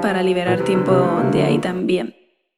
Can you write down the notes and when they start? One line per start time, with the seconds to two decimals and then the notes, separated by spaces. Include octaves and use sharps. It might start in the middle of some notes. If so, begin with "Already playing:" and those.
Already playing: F3 G3
0.47 A#2 E3
0.60 C3
0.75 D3
0.88 C3 G3
1.03 A3
1.17 C3 A#3
1.31 D3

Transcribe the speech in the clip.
para liberar tiempo de ahí también.